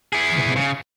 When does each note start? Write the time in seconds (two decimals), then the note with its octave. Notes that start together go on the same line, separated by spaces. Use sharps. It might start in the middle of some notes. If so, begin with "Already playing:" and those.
0.13 E4 G#4
0.56 C#3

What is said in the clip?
Uh -huh.